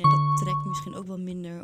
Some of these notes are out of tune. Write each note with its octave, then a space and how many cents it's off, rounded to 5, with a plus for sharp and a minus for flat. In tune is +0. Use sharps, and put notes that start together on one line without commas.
D3 +0 C#6 +0